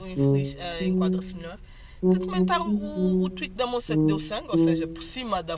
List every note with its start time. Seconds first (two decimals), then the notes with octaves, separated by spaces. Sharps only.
0.18 C#3
0.80 F#3
2.04 F#3
2.35 F#3
2.66 G#3
2.97 F#3
3.90 D#3
4.53 E3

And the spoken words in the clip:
o infeliz eh, enquadra-se melhor. De comentar o, o tweet da moça que deu sangue, ou seja, por cima da